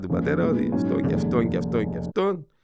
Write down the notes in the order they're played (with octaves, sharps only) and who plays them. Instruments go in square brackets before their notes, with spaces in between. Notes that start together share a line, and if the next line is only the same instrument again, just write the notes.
[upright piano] F2 F3 A#3 C#4
A#2 G#3 B3
G#2 F#3 C#4
F1 D#2 D#3 G#3 D#4